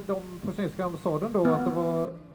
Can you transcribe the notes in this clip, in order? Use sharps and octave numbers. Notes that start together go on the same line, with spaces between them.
B3